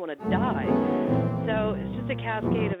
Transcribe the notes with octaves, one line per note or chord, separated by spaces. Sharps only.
G1 C2 F#2 F#3 A3
D#3 F#3 G#3 A3 B3 C#4
A#1 F2 A#2 E3 C4
C2
A#2
A#1 E2 A#2 F3 F#3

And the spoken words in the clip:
want to die. So it's just a cascade of